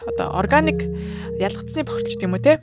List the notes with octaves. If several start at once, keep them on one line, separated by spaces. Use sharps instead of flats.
D#2 A#4
D3
D#2
F3
F3 G#4
F3
G#3
D#2
A#2 A#4
G#3
A#2
A#2
G#3 A#4
G#3
A#2
A#2